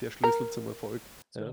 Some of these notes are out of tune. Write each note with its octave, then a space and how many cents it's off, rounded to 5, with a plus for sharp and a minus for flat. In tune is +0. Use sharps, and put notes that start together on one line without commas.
A#4 -5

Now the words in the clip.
der Schlüssel zum Erfolg. Sondern